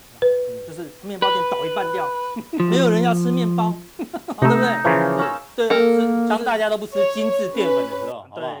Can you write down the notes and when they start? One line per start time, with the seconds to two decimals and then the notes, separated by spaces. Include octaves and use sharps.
0.22 B4
1.22 B4
2.60 F3
4.42 C3 A3 D#4 E6
4.84 C#3 E3 F3 A#3 C#5 C6
5.19 C#4 E6
5.70 A#3 A4 A#4
6.94 C#5
7.53 C#4 B4